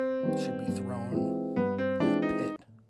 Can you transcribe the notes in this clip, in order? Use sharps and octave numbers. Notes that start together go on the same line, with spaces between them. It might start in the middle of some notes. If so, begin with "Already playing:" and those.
Already playing: C4
D#3 G3 B3
G2
E3 G#3 C4 F4
G2 B3
C4
E3 G#3 C4 D4 F4
D#4